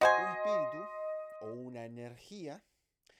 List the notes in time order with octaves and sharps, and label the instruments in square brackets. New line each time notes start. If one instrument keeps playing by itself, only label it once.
[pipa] F#4 C5 G#5 [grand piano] D#5 C6